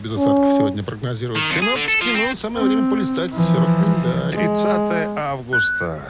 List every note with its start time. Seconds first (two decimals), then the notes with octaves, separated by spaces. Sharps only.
0.17 C#4
1.36 D#3
1.50 F2
1.62 G#4
1.76 D3
1.88 A4
2.01 F3
2.15 C4
2.55 C4
3.33 E3 F3
4.35 G#3
5.53 F#6